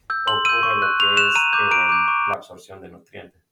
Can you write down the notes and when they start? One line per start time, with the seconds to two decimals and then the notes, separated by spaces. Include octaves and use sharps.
0.10 E6 G6
0.27 C6 F#7
0.45 E6 G6 D#7
0.63 C#6
0.82 F#6
1.00 C#6 F7
1.17 F#6 E7
1.35 A#5 D#7
1.53 D6 G6
1.71 A#5 D7
1.89 D6 G6
2.08 C#6